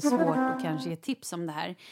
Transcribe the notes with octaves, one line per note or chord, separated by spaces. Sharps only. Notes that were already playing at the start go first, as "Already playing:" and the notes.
D4
B3
E4
C#4
C4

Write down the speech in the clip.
svårt att kanske ge tips om det här.